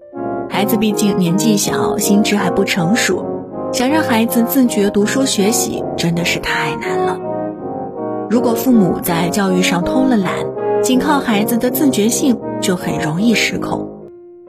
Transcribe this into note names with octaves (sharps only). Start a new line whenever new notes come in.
C2 A#2 G#3 C#4 F4
C3 F#3 C4
D#3 A#3 F4 G#4
D#3 G#3 D#4
A#2 G#3 C#4 F4 G#4
F#2 D#3 A#3
A#2 F3 C4 F#4
A#1 A#2 F3 G#3 C4
G#1 F#2 C#3 F#3
G#1 G#2 F3 G#3 C4
G#2 F3 C4
A#1 G#2 F3 C4 F4
F2 D#3 G#3 C4 D#4
C2 C3 F3 G#3
A#2 F#3 C4 F#4
F#1 F2 D#3
F#1 F2 C3
D#3 A#3 F4 A#4
G#2 F3 G#3 C#4 F#4
A#1 A#2 F3 G#3 D#4
G#1 F#2 C#3 F#3 C4
A#2 G#3 D#4 F#4 A#4
A#1 G#2 F#3 A#3
F#2 F3 C4 F#4
F#1 F#2 C#3
F#1 F#2 D#3 A#3 C#4
G#2 D#3 G#3 D#4
C2 C3 D#3
A#2 G#3 C#4 G#4
F#2 D#3 F#3
C#2 C#3 F3 A#3
C3 D#3 F#3
C#2 C3 D#3
A#2 G#3 D#4
D#3 A#3 F4 G#4 C#5
C2 C3 D#3
G#1 G#2 D#3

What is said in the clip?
孩子毕竟年纪小，心智还不成熟，想让孩子自觉读书学习真的是太难了。如果父母在教育上偷了懒，仅靠孩子的自觉性，就很容易失控。